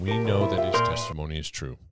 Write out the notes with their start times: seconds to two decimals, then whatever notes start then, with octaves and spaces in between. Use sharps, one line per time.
0.08 G4 A#4 A5
0.24 E2 G#2 B2
0.41 F3 E4
0.57 F4 G4 E5
0.74 A#2 A#4 C6 G6
0.93 B4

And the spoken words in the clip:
we know that his testimony is true.